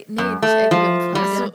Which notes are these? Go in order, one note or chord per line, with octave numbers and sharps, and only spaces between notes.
F#2
A3
F3
G3